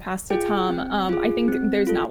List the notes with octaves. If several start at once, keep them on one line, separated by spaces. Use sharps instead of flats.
F4 G#4 G5
C4
F4 G#4
C4
F4 A4